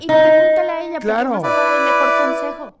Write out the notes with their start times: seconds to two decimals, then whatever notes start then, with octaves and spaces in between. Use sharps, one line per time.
0.09 D#4
1.43 E4 B4 D5